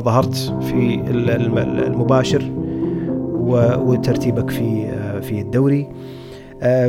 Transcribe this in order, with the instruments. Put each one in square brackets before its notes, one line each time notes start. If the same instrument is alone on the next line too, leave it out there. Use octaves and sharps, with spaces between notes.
[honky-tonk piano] C3
C2
G3
C2
C3
C2
G3
A#3
C3
E2
F3
C4
F3
C3
A3
D4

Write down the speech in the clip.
ظهرت في المباشر وترتيبك في في الدوري. آه،